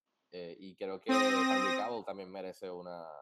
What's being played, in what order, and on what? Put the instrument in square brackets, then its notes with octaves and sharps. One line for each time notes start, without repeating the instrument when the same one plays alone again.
[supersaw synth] C4 D#6 A#6